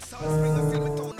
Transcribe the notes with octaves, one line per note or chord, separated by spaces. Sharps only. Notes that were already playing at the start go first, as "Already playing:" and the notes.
D#3
D3